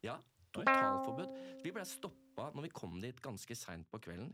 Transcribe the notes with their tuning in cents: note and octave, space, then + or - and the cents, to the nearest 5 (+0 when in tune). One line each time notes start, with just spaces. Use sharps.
C4 +30 D#5 +0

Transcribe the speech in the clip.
Ja, totalforbud. Vi ble stoppa når vi kom dit ganske seint på kvelden.